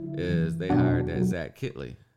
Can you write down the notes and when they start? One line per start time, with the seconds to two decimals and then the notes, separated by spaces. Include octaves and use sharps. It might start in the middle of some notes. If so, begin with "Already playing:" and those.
Already playing: D3 F#3 E4
0.28 F#2 E3
0.70 E2 B2 F#3 D4 F#4
1.14 B2 F#3